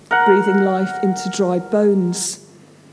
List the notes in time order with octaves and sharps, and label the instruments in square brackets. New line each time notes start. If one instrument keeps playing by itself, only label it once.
[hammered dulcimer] A#4 F#5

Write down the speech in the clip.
breathing life into dry bones.